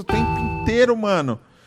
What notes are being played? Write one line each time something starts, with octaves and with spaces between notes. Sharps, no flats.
D1 G1 D#2 E3 G4 A5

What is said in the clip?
o tempo inteiro, mano.